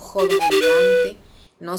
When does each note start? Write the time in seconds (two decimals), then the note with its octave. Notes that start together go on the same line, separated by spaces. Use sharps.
0.19 G4
0.30 G4
0.40 G#5
0.51 G4
0.62 B4